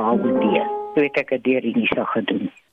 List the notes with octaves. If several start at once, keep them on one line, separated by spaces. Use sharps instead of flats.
G3
C4
A3
G#4